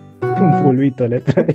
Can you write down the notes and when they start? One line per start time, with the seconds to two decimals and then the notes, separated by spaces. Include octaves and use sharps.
0.22 B2 F#4
0.36 F#3 F#4
0.51 B2 F#4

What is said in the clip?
Un fulbito le trae.